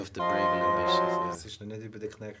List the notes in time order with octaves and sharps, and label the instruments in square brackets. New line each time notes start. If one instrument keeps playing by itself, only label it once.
[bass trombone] F3 [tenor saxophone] F4 [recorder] D#5 [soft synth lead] C6
[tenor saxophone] F#3